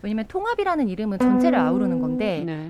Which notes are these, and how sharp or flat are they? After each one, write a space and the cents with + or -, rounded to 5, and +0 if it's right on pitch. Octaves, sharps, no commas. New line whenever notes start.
B3 +30